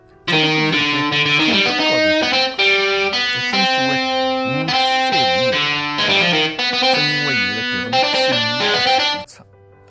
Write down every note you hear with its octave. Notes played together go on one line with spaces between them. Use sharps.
F3
D#3
D3
D3
D3
D#3
G#3
G3
B3
D#4
B3
C4
G3
B3
C4
B3
C4
C4
D3
G#3
G3
F3
D#3
B3
B3
C4
B3
C4
D4
C4
D4
G#3
B3
C4
D4